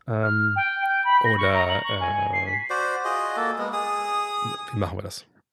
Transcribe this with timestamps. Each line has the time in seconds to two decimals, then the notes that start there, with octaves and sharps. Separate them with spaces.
0.23 F6
0.56 G5
0.88 G6
1.05 B5
1.25 A#6
1.38 C#6
1.54 A#5
1.69 F#7
1.84 C#6
2.00 G#5
2.33 C7
2.46 B6
2.70 F#4 C5 D5
3.05 F4 F#4 G#4 D#5
3.37 A#3 A4
3.58 G#3 B3
3.73 G#4 D#6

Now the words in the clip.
Ähm, oder äh, wie machen wir das?